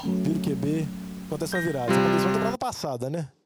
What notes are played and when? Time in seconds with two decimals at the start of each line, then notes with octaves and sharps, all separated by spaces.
0.03 F#3 A3 C#4
1.52 G6 A#6
1.88 C3 G3 F4